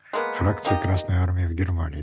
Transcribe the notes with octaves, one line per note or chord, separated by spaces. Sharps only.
G#3 A#3 B3
A#3 D#4 G4 D#5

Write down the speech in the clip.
фракция Красной Армии в Германии.